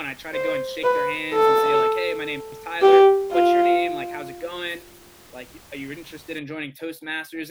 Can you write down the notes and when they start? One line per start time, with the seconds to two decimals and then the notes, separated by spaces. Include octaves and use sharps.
0.34 C5
0.84 B4
1.34 A4
2.82 G4
3.32 F4